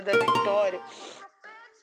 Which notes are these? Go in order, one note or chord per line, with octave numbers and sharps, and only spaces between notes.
A#4
A5
C6
A#5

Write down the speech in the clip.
da vitória,